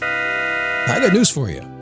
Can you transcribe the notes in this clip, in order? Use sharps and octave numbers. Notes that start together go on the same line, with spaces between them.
B4 D#5 F5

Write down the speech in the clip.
I got news for you.